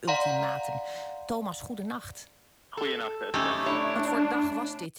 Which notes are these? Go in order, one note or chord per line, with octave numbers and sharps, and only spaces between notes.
D5 F5 F#5 A#5 C6
A4
F#2 A3 C#4 D#4 G4
B2 D4 E4 C#5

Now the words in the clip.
Ultimatum. Thomas, goedenacht. Goedenacht, Esther. Wat voor dag was dit